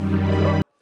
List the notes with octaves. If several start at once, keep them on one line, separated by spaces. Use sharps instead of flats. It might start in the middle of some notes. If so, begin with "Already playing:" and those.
Already playing: F#2 D#3 G3
B5